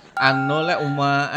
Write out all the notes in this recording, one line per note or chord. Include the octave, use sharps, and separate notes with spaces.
G5 F6